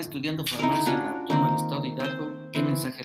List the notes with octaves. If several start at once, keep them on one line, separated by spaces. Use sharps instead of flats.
D#4 E4 G#4 A#4
C#4 D4 F4 F#4
D#3 A#3 C4
C4 C5
E3 C4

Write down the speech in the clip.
estudiando farmacia en la Autónoma del Estado de Hidalgo, ¿qué mensaje